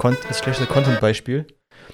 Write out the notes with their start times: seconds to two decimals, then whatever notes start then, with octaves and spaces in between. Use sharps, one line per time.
0.11 B4
0.25 A3
0.42 C3
0.57 F#4
0.69 E2 C#5
0.84 B3 C4 D#4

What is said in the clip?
als schlechter Content-Beispiel.